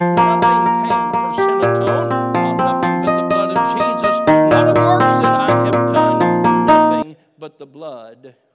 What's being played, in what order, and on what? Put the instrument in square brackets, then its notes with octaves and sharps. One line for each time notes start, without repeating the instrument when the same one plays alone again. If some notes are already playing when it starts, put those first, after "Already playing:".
Already playing: [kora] F3
A#3
A#3
A#4
A#3
A#3
G4
A#2
A#2
C4
F3
C4
F3
D#5
D#5
A#3
D#5
D#5
D#3
A#2
A#2
C4
C4
A#2
A#2
D#4
F3
A#3
D#4